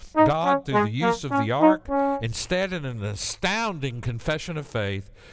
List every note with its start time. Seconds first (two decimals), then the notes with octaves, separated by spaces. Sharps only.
0.16 D#4
0.45 C#4
0.73 G#3
1.02 A#3
1.31 C#4
1.61 D#4
1.90 C#4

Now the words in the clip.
God through the use of the ark. Instead, in an astounding confession of faith,